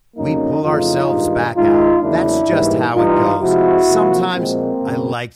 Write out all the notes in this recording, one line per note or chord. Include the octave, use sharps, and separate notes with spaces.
F2 C#3 F#3 A#3 C#4 D#4
F2 C#3 E3 A3 D#4 F4
G2 D#3 G#3
G#2 D#3 G#3 D#4 F4
E2 C#3 F#3 A#3 D4 E4
G#2 E3 G3 A#3
G2 E3 G3 D#4 F4
C3 F3 G#3 E4 F#4
C3 F3 A#3
A#2 F3 G#3 A#3 C4
F#2 C#3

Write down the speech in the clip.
we pull ourselves back out. That's just how it goes. Sometimes I like